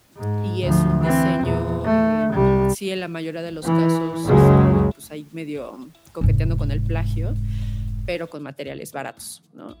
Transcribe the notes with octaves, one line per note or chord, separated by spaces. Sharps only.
G#2
D2 F3
E3 C4
E2 A#2
A3
C2 G3
E3
F#1 C#2 C#3 F#3 G#3
F1 G#2